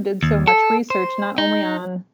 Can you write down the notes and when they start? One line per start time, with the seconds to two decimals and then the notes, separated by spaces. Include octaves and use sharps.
0.23 D#2
0.47 A4
0.90 C5
1.38 D#4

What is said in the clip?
did so much research not only on